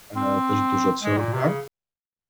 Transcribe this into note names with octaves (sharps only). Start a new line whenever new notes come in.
C4
G#3
A#2
C3
C#3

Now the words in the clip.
też dużo CO2.